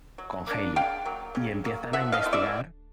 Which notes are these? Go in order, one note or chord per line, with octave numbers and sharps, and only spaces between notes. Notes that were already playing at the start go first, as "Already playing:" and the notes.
F#3
A#3 D4
C#3 F5 G5
F#3 A#3
C#3
F#3 A#3
F3 E5 F#5
D#5 F5
A3 C4 E4
D5 E5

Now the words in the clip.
con Hailey. Y empiezan a investigar